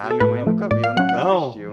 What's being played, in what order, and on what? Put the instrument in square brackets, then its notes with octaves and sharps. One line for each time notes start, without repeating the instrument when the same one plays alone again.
[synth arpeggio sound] A4
A2 B4
F3 A3
A2 D5
F5
F#3 C#4 F#5
F#5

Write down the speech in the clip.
Ah, minha mãe não, nunca viu, nunca não, assistiu.